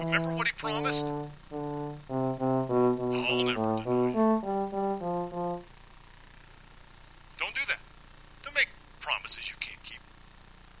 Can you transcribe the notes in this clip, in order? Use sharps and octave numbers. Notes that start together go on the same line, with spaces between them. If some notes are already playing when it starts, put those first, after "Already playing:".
Already playing: E3
D3
D3
C3
C3
B2
B2
B2
A2
B2
A3
G3
G3
F3
F3